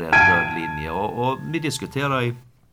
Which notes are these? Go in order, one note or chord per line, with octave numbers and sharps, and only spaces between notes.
A5 G#6 D7 D#7